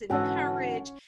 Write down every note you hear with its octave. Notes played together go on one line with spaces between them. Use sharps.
G#2 D3 E3 C#4 F#4 A4 C#5